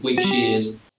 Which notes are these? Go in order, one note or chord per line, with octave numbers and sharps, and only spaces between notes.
F#4
G3
G4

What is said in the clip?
quick she is.